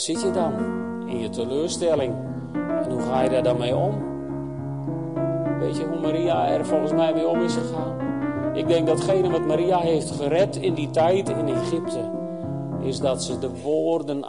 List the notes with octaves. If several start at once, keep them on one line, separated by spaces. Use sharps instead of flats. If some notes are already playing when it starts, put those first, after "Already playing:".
A#3
F#2
A3
F#3
A#3
F#3
F#2
F#2
E2
C3
E2
F3 D4
E4
D#4
E2
A#3
E2
D#4
C#2
C#3
C#2
C#2
C#3
E3
C#2 E4
C#2 D4
F#3 D4
C#2 D#4
C4
B2
D4
F#3
D#4
E3 E4
E4
E3
A#3
C2
B3
C2 C4
C#4
C2
D4
C3
D#4
C#3 E4
F4
D#2
G4
D#2
F4
F3 D#4
D#2
C#3
C2
C2
A#2
C2 E4
E4
F#3 F4
F#3 E4
F3
C#3
F2
F2
F2